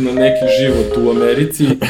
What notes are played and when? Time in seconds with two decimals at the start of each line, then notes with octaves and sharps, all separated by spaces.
0.17 D#5
0.42 C5
0.66 G#4
0.91 G#4
1.16 G#4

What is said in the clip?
na neki život u Americi